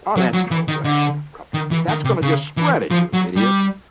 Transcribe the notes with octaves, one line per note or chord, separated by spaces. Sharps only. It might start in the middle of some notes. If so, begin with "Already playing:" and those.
F#3
F#3
E3
D#3
D3
D#3
E3
D#3
C3
C#3
E3
F3
F#3
G3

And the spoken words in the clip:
Oh, that's no rag. A couple of feet. That's going to just spread it, you idiot.